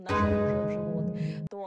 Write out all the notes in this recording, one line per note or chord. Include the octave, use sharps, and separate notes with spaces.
F#2 G#3 D#4 G#4 B4
F2
F#2
C#3
D#3
F3
D#3
F3
D#3